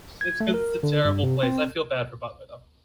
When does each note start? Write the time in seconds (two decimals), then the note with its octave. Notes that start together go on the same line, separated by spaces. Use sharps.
0.21 G#6
0.40 A3
0.54 A#4
0.83 D3
1.05 G2
1.23 C3
1.43 C4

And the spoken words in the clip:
It's because it's a terrible place. I feel bad for Butler though.